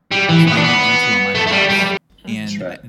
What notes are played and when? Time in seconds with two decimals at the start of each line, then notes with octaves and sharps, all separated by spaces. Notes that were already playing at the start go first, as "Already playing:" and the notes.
0.11 G3
0.29 E3
0.47 B3
0.57 D4
0.64 B3
1.35 A3
1.47 A3
1.52 G3
1.69 G3